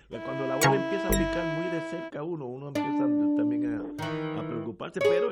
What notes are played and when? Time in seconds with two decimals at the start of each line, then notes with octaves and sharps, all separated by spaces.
0.18 E4
0.61 C#3 A#4 C#6
1.10 G1 A#6
2.75 D4
3.98 D#3 E3
5.01 G#4 C#5